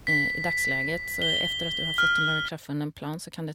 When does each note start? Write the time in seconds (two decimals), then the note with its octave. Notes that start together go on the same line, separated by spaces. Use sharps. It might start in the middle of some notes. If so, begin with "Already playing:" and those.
0.07 B6
1.22 G7
1.98 F6